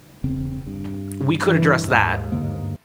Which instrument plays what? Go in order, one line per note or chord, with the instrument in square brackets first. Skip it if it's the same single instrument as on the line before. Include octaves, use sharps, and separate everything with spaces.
[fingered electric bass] E1 C#3 C4
G2
[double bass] E3
D#2 G#2
[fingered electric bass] G2 D3 A#3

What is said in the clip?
we could address that.